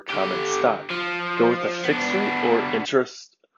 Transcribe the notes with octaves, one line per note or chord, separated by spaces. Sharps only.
D3 G4
F3
B3 D4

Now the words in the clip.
common stock? Go with a fixed rate or interest